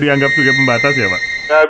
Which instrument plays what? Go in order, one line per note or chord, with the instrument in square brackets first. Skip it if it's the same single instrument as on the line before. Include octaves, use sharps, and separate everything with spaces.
[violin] A#6 C7